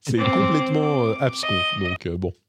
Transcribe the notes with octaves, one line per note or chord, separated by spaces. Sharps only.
C4 D6
D6
D#5